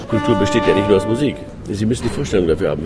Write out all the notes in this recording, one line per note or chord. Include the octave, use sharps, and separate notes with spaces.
D4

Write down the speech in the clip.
Kultur besteht ja nicht nur aus Musik. Sie müssen die Vorstellung dafür haben.